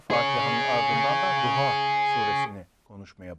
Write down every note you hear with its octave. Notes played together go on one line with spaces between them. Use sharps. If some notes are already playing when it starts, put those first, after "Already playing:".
G#4 C#5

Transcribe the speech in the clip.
Fatiha'nın ardından da Duha suresini konuşmaya